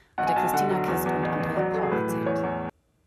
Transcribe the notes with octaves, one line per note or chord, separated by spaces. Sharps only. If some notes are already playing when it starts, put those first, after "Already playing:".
B1 F#5
G#5
B1 A5
G#5
D3 F#5
F#3
E2
E2
A1
A1
F#3 D5
F#3 A4
G#4
A2 B4
E3
E2 C#5
E2